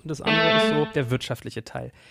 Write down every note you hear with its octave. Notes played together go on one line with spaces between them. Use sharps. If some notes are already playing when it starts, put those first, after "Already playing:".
A3